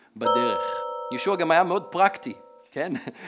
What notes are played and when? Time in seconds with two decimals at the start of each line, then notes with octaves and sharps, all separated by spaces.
0.23 B4 C5 D5 A#5 E6 G7